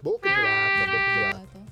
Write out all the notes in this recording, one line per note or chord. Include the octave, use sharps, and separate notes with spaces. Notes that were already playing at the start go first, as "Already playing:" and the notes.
G4
G#4
G4
G4